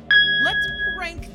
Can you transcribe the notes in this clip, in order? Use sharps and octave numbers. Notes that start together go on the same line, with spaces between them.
G#6